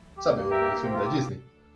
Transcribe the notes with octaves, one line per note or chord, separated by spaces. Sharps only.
G4
A#3
A#3
G4 A#4 E5
A#3
A#3
C4
F4
G4